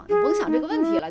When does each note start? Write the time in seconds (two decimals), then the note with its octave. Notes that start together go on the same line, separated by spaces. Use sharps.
0.09 G#4
0.46 D#4
0.70 D#4
0.83 E4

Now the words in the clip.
那甭想这个问题了。